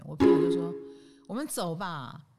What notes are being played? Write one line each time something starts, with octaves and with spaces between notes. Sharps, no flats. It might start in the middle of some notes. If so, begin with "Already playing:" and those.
C#4 E4 F4 G#4